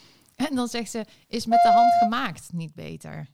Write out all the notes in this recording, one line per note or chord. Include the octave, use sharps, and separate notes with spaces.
F5